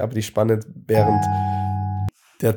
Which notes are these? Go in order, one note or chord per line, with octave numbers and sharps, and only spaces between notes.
G2 D#3 F#5 G#5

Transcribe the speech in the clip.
Aber die Spanne während der